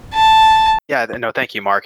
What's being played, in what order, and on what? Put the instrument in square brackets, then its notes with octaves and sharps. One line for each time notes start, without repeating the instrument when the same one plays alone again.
[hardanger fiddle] A5